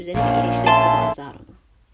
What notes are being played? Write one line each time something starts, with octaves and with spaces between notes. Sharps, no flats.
A#1 A3 A#3 C#4 F5
E5 A5 C6